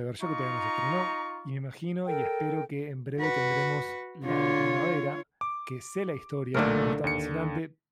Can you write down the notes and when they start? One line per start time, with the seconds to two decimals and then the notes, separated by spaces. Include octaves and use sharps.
0.22 D#4 F4 A#5 C#6
2.07 A4 A#4 G5
3.20 F#4 B4
4.25 D3 F4 C#5
5.41 D6
6.54 B1 A#2 D3 A3 A#4
7.04 D#2 C#7